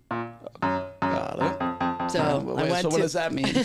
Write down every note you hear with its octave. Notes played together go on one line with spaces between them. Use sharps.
A#2
F#2
F#2
F#2
F2
F2
F2
F#2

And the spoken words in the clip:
Got it. So Yeah, I wait, went so to, what does that mean?